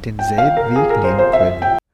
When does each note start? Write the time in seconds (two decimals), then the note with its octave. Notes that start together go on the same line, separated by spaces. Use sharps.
0.19 G5
0.38 F5
0.57 A#4
0.76 G#4
0.90 A#4
1.04 C5
1.19 C5
1.33 E5
1.62 G5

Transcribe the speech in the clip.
denselben Weg nehmen können